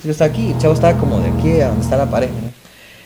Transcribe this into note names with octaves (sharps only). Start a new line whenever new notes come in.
B1 E2 E3 G#3 A#3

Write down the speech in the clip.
Yo estaba aquí, el chavo estaba como de aquí a donde está la pareja, ¿no?